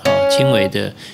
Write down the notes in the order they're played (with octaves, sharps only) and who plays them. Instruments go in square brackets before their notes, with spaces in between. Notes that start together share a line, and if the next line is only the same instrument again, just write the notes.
[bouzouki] C#4